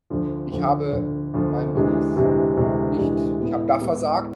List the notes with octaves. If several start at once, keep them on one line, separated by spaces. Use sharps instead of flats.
D2 D3 F3
D2 D3 F3
D2 D3 F3
D2 D3 F3
D2 C3 E3 G#3 D4
D2 C3 E3 G#3 D4
D2 C3 E3 G#3 D4
D2 C3 E3 G#3 D4
A2 G#3 B3 E4
A2 G#3 B3 E4